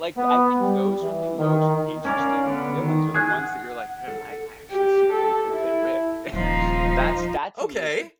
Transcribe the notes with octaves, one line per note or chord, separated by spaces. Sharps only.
B3
G3
E3
D#3
C#4 A#4 D5 F5
D3 B3
D#3
G#4 F#6
F#5
A4
G4
A4
E4
D#1 F3 D#4